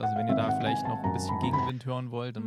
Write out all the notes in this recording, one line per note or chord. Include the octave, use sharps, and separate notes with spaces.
F#5
F5
G#1 E5
F#5
G#1 G#5
A5
F#2 A#5
B5
G#1 A#5
B5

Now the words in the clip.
Also wenn ihr da vielleicht noch ein bisschen Gegenwind hören wollt, dann mhm.